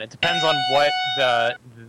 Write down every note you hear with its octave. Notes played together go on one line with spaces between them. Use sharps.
F#5